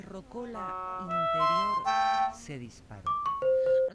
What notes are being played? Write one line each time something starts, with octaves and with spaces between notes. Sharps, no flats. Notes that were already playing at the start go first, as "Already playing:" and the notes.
F#3
E5
C6
A3 G5
D6
C#6
C5
C5